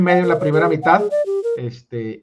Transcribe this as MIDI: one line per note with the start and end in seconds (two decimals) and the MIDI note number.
0.08 0.18 78
0.23 0.39 70
0.40 0.48 73
0.53 0.73 68
0.83 0.98 78
0.98 1.07 68
1.11 1.25 74
1.26 1.42 67
1.44 1.54 70